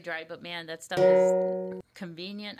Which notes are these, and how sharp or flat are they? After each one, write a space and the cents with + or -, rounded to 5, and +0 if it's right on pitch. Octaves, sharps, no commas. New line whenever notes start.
F#3 +0 A#4 +40